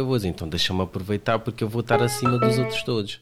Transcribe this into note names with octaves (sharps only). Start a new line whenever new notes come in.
G#4
E6
A3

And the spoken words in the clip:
Eu vou dizer: então deixa-me aproveitar porque eu vou estar acima dos outros todos.